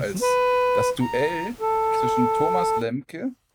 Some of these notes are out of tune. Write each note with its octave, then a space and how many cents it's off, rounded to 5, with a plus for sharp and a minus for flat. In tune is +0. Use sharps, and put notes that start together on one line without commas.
B4 +15
A#5 -10
A4 +10